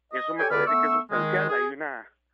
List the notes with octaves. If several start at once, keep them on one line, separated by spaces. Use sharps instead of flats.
D#5
G4 A4 C#5 G5 G#5
C#2 D3 A4 B4 D5 F6
A3 B3 C#6 E6
D#3 G#3
G#4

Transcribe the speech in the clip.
Eso me parece que es sustancial. Hay una